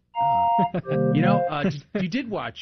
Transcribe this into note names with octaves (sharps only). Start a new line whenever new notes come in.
F5 A#5
C3 D#3 G3 A#3 G4 C5
C5 F5